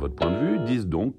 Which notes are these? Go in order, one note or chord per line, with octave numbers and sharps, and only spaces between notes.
F4 G#4 A#4 D5 E5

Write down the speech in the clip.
votre point de vue, disent donc